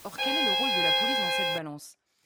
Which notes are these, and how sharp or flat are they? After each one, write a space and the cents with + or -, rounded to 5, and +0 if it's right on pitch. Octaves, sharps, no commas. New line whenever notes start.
C5 +0 G#5 -15